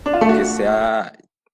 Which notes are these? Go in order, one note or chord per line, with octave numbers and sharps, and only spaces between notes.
D4
F4
A3
F#4